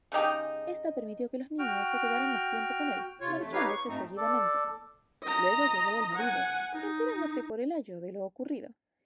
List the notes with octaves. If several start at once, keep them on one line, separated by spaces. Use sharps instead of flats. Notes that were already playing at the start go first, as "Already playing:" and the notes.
C#3 G#3 D#4 G4
F#4 G5 F6
C3 F4 C#5
F2 A3
D#4 G4 B4 C#5 F5
C#6
G#2 F3 A3 C4 D#4
A4 D5
D#5 A#5
F#5 G#5
D#4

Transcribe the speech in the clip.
Esta permitió que los niños se quedaran más tiempo con él, marchándose seguidamente. Luego llegó el marido, enterándose por el ayo de lo ocurrido,